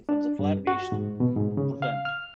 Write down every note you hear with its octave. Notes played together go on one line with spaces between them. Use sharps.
D4
G2
F#4
G#2
B2
G#2
C#3
F5
F6